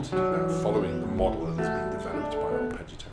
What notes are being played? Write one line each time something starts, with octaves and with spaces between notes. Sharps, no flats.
F#3 D4
E3
E3
B3
B3
A2
E4
E3
A3 F#4
G3
G3
D4
A4
B3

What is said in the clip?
to do that following the model that has been developed by Ol Pejeta.